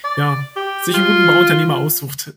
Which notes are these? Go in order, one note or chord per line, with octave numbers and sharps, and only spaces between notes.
D5
G4
F4